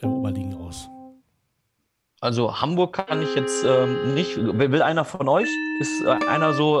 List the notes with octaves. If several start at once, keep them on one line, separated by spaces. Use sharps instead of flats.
C4
C4 G#4
D#4 A6 E7
D5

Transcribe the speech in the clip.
äh, Oberligen aus? Also Hamburg kann ich jetzt ähm, nicht. Will einer von euch? Ist äh, einer so